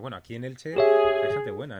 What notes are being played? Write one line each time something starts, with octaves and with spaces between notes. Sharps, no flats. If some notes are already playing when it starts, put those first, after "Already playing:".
G4 G#4 C#5 E5